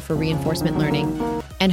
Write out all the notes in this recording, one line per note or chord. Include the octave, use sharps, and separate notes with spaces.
F2
C#3
F3
D#3
F#3
A#3
D#3
A#3